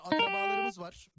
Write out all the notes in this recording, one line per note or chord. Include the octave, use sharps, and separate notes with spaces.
D#4
A#4
G4